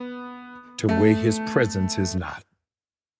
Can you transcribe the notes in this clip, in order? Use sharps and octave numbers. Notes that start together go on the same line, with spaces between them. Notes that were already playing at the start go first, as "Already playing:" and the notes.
Already playing: B3
A3